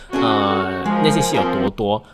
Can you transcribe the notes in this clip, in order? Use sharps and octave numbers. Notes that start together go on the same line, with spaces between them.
C#4 D4 F#4 G#4 A4
F3 G#3 A#4 G#5
F3 C4 A#4 C5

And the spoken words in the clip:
呃内心戏有多多。